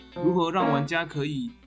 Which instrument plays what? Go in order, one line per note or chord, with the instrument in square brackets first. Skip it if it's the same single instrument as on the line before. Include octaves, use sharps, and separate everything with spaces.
[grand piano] F3
A#3 C#4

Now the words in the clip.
如何让玩家可以